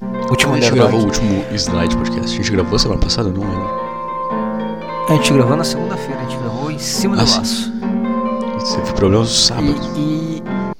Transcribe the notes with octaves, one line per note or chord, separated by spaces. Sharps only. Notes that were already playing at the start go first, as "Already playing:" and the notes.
Already playing: C3 G3 A#3
A#4 C5
G4
A4
C3 G3 A#3 G4
A4
A#2 F3 C4
A#2 F3 C4
A2 E3 A3 C5
C5
D5
A#4
C5
C5
A2 E3 A3 A#4
A#4
D5
C5
A#4
C3 E3 A#3 A4
G4
A4
A#4
A4
C3 E3 A#3
A2 G3 A#3
A2 G3 A#3
C5
D5
A#4
C5
E2 C3 F3 A3 A4
E2 C3 F3 A3
F2 C3 G3 C4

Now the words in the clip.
último Quando a gente Underdog. gravou o último slide podcast? A gente gravou semana passada? Eu não lembro. A gente gravou na segunda-feira, a gente gravou em cima Ah, do sim. laço. E teve problemas no sábado. E,